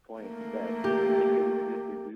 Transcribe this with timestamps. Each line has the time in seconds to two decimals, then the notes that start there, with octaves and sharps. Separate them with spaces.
0.19 A3 A#3
0.84 G4